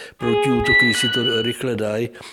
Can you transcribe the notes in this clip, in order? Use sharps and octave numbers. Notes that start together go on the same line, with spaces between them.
G#4
B6
F#6